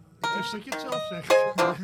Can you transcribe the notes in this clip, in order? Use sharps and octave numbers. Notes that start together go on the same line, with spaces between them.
A#4
D#3
D#5
G#4 C5 D#5 G#5
D3 E3 F3 C4